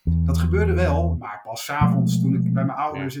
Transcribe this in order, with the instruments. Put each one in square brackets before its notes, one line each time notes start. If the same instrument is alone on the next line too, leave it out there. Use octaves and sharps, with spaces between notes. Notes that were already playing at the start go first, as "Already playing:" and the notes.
[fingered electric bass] E2
B2 F3 G#3 A3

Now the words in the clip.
Dat gebeurde wel, maar pas s avonds toen ik bij mijn ouders ja.